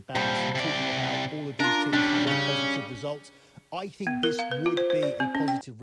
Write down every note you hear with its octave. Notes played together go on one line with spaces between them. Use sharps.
A#2 G3 C5 A5
C3 D5
D4 F4 A#4
G3 C#4 D4
C#3 G3 C#4
B3
A#4
F5
B4
F4
C5
C5
D5
C4
C#4
G5